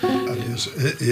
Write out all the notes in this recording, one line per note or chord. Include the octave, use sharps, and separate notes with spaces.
F#4
C4
F#4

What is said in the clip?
A wiesz,